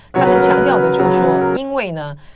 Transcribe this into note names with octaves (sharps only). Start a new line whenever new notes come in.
C#3 F#3 B3 C#5
B4
A#4
B4
B4
C#3 F#3 B3
A#4